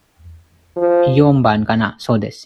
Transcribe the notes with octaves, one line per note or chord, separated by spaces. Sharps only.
F3